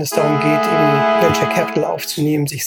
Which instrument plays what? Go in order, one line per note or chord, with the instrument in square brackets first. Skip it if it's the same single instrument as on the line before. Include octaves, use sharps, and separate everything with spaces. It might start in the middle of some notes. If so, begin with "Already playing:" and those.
[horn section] G#3 A3 E4 G#4 E5 F#5